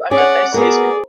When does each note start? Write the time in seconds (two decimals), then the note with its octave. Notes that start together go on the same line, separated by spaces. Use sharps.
0.11 C#4 G#4 D5 F#5
0.54 B3 F#4 G#4 A#4 D5